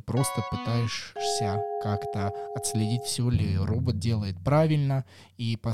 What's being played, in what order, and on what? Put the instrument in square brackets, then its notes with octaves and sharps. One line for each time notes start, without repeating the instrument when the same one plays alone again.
[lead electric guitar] C#5 [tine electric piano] F#5 B5 [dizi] C#6
[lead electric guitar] B3
[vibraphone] G#4 F5 G5
[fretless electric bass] F#2 D#3 F3 A3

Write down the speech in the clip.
просто пытаешься как-то отследить, все ли робот делает правильно. И, по